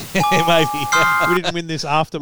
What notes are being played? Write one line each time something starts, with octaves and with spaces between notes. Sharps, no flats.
G#5 D6
C6 D#6 F6 G6 C7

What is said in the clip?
maybe We didn't win this aftermarket.